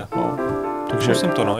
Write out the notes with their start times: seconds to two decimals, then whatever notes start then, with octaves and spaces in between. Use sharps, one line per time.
0.12 E4 F4 A4
0.25 D4
0.37 C4 E4 G4
0.49 D4
0.64 F4 A4
0.90 E4 G4
1.09 C4 E4
1.28 E4 G4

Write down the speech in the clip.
No. Takže... Musím to, no.